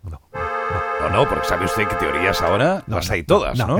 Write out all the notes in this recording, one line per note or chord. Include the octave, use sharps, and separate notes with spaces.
A#3 G#4 A4 C5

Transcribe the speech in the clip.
no, no, no. No, no, porque sabe usted que teorías ahora No, las no, hay todas, ¿no?